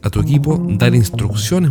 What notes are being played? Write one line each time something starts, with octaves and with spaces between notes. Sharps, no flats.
D#3
C#3
F3
F3
A#2
G#2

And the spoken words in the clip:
a tu equipo, dar instrucciones